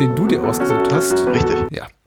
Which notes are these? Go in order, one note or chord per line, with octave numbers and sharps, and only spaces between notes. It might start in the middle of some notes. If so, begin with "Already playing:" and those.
Already playing: F#3 A4
F#1
E2 F#4
E2 A4
C#4 F#4
A4
F#2 F#4
C#4 F#4
F#2 F#4
E2 B4
A4
F#4
A4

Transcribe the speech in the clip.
den du dir ausgesucht hast. Richtig. Ja.